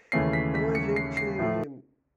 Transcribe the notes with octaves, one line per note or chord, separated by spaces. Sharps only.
D#2 C#3 E3 A3 C#4 C7
B6
B6
C#7
C7
C7
A2 F3 A3